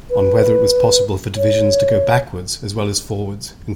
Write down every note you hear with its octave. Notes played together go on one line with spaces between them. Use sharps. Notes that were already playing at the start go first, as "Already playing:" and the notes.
B4
C#5